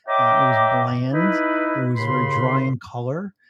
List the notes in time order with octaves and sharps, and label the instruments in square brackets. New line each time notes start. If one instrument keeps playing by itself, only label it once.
[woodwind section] C#5 D#5 E5 G5 A#5 D6
D#4 E4 B4
D#2 C#3 B5 C6